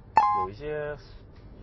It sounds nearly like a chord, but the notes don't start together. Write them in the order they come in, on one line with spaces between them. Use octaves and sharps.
A5 G#5 C6